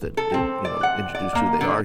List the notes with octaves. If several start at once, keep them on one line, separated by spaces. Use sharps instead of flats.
A4
C4
D5
F#5
D5
A#3
D3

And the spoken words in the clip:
that did, you know, introduce who they are.